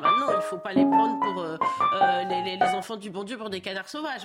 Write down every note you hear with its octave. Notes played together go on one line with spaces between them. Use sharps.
D6
D#5
C#4
A5
B5
C6
D6
G5
G#5
F#5